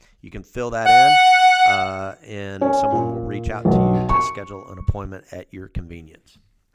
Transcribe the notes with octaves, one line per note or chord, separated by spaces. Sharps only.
F#5
C#4
A#2
B1
C#6